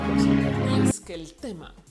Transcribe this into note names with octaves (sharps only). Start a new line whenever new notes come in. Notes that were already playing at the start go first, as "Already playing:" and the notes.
Already playing: D#2 C#3 G#3 C#4
G#2 F3 C4